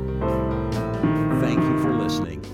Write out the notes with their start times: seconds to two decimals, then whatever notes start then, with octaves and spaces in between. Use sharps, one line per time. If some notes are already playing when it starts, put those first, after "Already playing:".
0.21 A2 A4 C5
0.48 A2
0.76 A2
1.03 D#3
1.30 C3
1.57 D#3
1.84 A#3